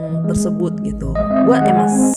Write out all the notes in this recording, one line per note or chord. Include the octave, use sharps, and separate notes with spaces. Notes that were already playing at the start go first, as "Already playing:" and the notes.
Already playing: D#5
E3
G#3
G#3
E3
G#3
A1
A1
G#3 D#5
C4 E5
D#5
D#3
G#3 F#5
G#3 G#5
C4